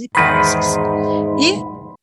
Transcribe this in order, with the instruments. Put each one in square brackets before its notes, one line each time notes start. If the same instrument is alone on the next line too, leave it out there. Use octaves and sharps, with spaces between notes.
[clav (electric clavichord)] E2 D#3 B4 [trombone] G#2 [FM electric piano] B5 C6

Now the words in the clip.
hipóteses. E